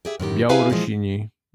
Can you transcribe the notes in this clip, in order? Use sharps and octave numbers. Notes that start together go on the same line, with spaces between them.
G4 G#4 E5
F#2 A2 D#3 G4
E4 G#4 B4 E5 F5 G#5
A#2 E3 F3 G#3